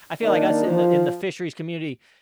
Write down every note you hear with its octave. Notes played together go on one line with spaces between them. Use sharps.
D#3 A#3 D4 D#4
F3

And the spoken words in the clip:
I feel like us in the in the fisheries community